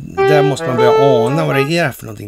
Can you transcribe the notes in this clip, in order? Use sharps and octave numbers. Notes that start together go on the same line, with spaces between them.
G4
E3
A4
C#4
G#4